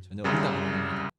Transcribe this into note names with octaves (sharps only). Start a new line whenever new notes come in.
C2 F#2 C#3 G3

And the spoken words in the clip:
전혀 응답을 안 합니다.